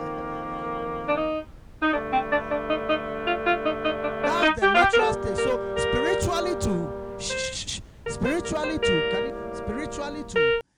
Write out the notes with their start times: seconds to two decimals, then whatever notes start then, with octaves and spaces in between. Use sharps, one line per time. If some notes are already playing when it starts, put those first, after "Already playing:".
Already playing: F2 D#3 A#3
1.09 D4
1.17 D#4
1.82 D#4
1.93 G2 D3 A3 D4
2.13 C4
2.32 D4
2.51 D4
2.70 D#4
2.89 D#4
3.27 F4
3.47 F4
3.66 D#4
3.85 D#4
4.04 D4
4.24 D4
4.42 D#4
4.62 G4
4.75 F4
4.82 G4
4.94 A#4
5.00 A#2 G3 A#3 A4
5.38 A#4
5.77 A#4
7.30 C5
8.06 A2 G3 A#3 A#4
8.26 C5
8.45 A#4
8.64 C5
8.83 A#4
10.36 A#4